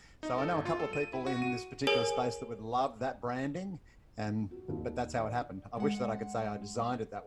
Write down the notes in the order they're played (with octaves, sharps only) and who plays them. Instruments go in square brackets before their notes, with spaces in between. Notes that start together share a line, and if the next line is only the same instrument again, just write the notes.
[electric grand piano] D#4
A4
G1
F4
A4
D#7
E4
F#4
D#7
[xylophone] G#4 A#4 C#5 G#5
[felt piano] F#4
D#2
D5
[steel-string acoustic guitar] G#3 F#5